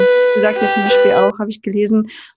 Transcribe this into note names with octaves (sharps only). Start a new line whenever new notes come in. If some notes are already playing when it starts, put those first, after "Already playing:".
Already playing: B4
G4
B4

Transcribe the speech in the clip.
Äh, du sagst ja zum Beispiel auch, habe ich gelesen,